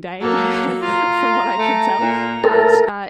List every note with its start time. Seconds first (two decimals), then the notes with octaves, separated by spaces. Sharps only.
0.21 F#3 A#3 A4
0.82 F4 A#5
1.57 A3
2.00 A#2
2.44 A2 A4 A#4